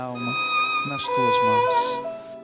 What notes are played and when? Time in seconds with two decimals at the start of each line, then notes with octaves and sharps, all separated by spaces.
0.21 D#6
1.07 B4